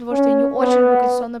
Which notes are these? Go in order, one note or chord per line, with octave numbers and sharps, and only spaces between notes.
C#4
B3